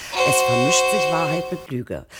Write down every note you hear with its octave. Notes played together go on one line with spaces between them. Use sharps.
F#4 C5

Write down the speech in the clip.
Es vermischt sich Wahrheit mit Lüge.